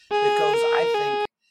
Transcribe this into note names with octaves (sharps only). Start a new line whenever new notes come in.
G#4
A#4
G#4